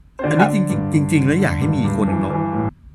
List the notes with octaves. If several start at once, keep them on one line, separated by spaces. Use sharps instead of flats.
C5
D3 D5
D3
G2
G2
D3
D3
G2
G2
E3
E3
A2